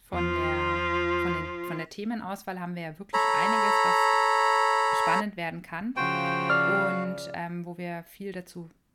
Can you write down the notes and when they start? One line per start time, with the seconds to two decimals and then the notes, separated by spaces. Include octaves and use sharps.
0.13 E2 F3 F4
3.14 A4 C#5 A#5 B5
5.96 C#3 F3 F#4 C5 G5
6.49 F#4 D5 F5 F6